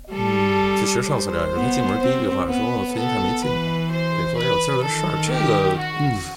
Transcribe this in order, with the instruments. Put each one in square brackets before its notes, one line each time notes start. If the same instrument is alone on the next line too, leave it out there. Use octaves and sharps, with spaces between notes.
[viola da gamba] G3 [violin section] A4
[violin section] C5
[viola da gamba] B3
C4
[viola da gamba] B3 [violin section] B4
[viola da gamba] B3 [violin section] A4
[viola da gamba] E3 [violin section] B4
[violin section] C5
B4
[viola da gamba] D#3 [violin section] A4
[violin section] G4
F#4